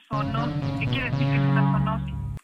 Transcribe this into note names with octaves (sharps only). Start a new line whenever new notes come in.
C#3
F#1
D3
A1 C#3
B2
A1
C#3
F#3
C#2
G#1